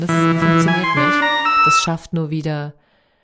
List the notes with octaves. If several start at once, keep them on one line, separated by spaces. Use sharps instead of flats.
E3
E3
G#5
C6
D4
A#5
E6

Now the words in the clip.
Das funktioniert nicht. Das schafft nur wieder